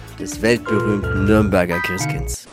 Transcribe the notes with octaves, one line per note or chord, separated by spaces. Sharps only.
D4
A#2 F4 A4 B4 C6 F6
C#2 F#2 A#2 A4 F6
A#5 B5 D#6 G6 B6
B2 D3 D#4 F5 C#7
A#1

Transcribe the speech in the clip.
des weltberühmten Nürnberger Christkinds.